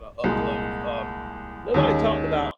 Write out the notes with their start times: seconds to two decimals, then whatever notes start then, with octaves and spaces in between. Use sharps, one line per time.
0.24 C2 A#2 G#3
1.74 D#2 D#3 G#3 C#4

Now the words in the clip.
to upload. Um nobody talked about